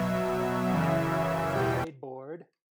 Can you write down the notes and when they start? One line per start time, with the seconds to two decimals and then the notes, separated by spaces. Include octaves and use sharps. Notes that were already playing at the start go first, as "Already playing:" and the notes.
Already playing: B2 F#3 E5
0.69 F#2 C#3 E3
1.54 E2 B2 G3 G5